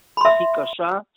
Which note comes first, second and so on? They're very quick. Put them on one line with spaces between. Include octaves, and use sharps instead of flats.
B5 C6 E5